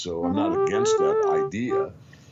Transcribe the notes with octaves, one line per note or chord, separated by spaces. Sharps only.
C4
D4
E4
G4
G4
A4
G4
A4
G4
G4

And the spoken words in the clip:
So I'm not against that idea.